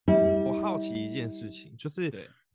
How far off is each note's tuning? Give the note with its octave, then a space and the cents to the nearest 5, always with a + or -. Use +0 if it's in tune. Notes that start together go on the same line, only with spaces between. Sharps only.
G3 +0 E4 -40